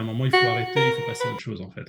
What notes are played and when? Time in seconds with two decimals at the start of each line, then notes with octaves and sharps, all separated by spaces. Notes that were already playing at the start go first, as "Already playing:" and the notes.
0.33 F#4
0.76 A#4
1.20 B4